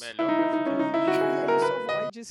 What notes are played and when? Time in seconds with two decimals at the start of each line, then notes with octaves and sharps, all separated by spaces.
0.19 E4
0.29 D#4
0.39 D#4
0.53 D#4
0.66 C#4
0.79 D#4
0.94 E4
1.07 F#4
1.21 G#4
1.48 A#4
1.62 B4
1.89 D#5